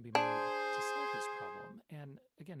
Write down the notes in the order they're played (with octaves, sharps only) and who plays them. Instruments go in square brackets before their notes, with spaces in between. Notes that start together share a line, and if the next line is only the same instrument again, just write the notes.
[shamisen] D4 [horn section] G#4 C5